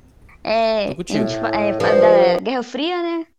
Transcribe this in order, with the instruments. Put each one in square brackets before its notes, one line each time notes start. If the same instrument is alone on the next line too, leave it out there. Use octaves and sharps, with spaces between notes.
[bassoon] A2
[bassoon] G2 [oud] F3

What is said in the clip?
É, a gente é, fala da Guerra Fria, né?